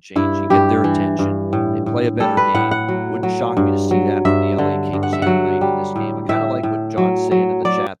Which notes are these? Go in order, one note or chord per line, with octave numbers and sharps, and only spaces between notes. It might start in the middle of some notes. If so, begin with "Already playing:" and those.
G2 E4
G2 G4
E3
G2
A2
A2
G3 A4
B4
A2 F#5
F#5
F#3
F#3
G2
F#3
G2 E5
D3
G2
F#5
E5
F#3 F#5
G3
A2
A2 E5
A2
F#3
F#3
F#3 D5